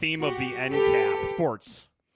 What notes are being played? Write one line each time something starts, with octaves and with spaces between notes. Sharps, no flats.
F#4 G4
G4 A4 B4